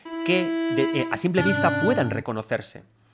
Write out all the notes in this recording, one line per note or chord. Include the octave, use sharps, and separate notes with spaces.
E4
G#2 C3 C#4 D4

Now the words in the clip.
que eh, a simple vista puedan reconocerse.